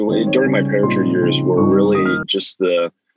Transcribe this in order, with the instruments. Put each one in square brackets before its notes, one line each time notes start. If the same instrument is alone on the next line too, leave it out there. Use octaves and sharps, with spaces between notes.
[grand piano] D#3 G#3 C4 D#4 C5
C#5
C#3 G3 C#4
A#2 G3 C4 D#4 C6
C#3 F3 C4 D#4
G2 G3 C4 D#4 C#6
D#3 A#3 D#4 D#6
F6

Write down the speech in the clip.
during my Parature years were really just the